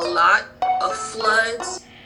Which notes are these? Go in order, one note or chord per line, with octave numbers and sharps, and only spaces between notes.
C5 D#5
F#5
A4
A#4 E5
F4 F#4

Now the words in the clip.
lot of floods,